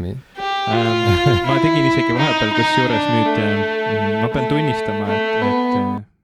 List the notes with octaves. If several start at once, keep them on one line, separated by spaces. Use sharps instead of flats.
G4
F4
E4
D#4
D#4
D4
A3
A3
A3
B3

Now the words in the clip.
me ma tegin isegi vahepeal, kusjuures nüüd äh, ma pean tunnistama, et, et äh,